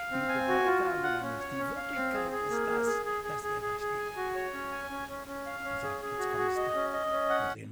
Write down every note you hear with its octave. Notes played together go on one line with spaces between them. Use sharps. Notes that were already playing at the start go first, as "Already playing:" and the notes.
Already playing: F5
C4
G#5
F#4
F4
F4
F#5
C#4
C#5
C#4
F5
C4
G#4
G#4
A#3
A#3
G#4
G#4
G#4
G#4
G#4
G#4
G#5
F#4
C#5
C#4
G#5
C#4
C#4
C#4
F5
C#4
G#4
G#4
F#4
F#4
D#5
C#4
D#5
C#4
F#5